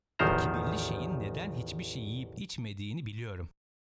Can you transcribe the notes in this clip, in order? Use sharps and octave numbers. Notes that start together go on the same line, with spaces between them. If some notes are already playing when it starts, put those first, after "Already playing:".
A1 E2 D#3 F3 C5 A#5